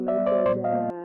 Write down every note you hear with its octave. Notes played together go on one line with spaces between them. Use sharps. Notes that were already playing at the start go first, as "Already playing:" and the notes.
Already playing: B3
D5 E5
G3
C5 D5
A#2 C5 D5
D#5 F5
A#3